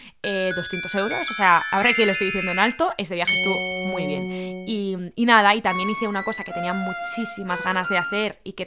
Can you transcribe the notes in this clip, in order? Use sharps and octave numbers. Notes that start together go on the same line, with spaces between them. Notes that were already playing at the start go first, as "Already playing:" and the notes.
G#6
F#6
D7
G6
C#7
E6
C#7
A6
C7
F7
D#7
E7
F#3 C#7 G7
C#6
B6
F5
B4
F6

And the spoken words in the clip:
200 eh, euros. O sea, ahora que lo estoy diciendo en alto, ese viaje estuvo muy bien. Y, nada, y también hice una cosa que tenía muchísimas ganas de hacer y que